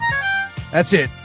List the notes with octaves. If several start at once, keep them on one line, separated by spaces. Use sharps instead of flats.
A#5
C#5
G5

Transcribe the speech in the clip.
That's it.